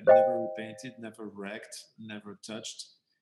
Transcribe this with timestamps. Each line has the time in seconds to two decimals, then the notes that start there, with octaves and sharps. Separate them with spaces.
0.07 C5 D#5 G5